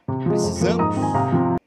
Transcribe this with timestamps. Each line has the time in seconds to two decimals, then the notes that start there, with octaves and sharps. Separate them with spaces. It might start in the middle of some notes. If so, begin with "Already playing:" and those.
0.08 C3
0.26 F3 G#3
0.44 F2
0.61 F3 A#3
0.79 G#2 A#5 D#6
0.97 D#3 C4
1.02 G#5
1.14 C3 F5 A#5
1.32 F3 C4